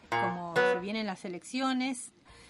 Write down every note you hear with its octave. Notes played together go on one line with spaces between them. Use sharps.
A#2
F#3 B3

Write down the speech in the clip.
como se vienen las elecciones,